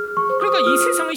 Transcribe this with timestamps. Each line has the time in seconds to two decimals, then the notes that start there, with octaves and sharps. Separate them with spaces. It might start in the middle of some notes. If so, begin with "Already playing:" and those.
Already playing: G#4 F6
0.17 C#6
0.30 C5
0.41 D#6
0.66 F4 F6